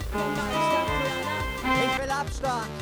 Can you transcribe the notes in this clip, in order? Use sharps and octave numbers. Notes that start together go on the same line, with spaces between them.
G#3
E4 D#5
D3 C5
C5
C4 C5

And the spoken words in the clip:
von meinem Staatstrojaner, ich will Abstand,